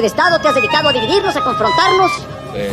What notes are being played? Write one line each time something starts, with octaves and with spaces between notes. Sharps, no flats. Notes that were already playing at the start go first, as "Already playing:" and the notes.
G#6
D#6
D#7
A#5
F7
A5
A5
G#5
D#6
B5
C6
D6